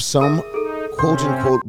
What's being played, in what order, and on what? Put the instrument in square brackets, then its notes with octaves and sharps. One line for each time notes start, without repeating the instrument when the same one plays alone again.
[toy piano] G#4 A#4 E5 [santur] D#6
[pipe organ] D#4 [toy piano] G#4 A4
[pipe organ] C3 C4 C#4 [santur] C5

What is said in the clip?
some quote unquote